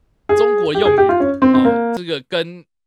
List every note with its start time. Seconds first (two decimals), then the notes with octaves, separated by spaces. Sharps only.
0.29 G#4
0.75 G4
0.85 G#4
0.98 G4
1.09 F4
1.20 C#4
1.42 C4
1.54 C4
1.65 A#3